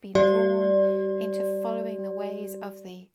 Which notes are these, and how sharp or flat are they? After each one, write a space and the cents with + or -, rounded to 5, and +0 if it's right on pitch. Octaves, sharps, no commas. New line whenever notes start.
G3 +0 G4 -35 D5 +0